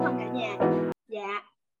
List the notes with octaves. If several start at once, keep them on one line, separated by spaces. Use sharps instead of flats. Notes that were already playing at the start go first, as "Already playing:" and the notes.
Already playing: B2 F#3 B3 E4 B4
G#1 G#2 E3 B3 F#4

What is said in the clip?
không cả nhà? Dạ.